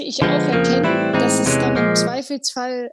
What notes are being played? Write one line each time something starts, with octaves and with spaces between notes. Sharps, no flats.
D3 F3 G#3 B3
F2 C#3 F3 A#3
A2 E3 G3 C4 E4
A2 E3 G#3 C4 D#4
E2 C3 E3 G#3 C#4
A#2 F3 G#3